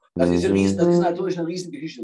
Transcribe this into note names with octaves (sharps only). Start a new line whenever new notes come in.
F2
G2
F3